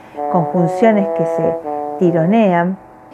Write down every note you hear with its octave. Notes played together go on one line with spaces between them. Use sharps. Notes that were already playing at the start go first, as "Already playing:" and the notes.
D3
F#3
E3
D3
C3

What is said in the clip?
conjunciones que se tironean,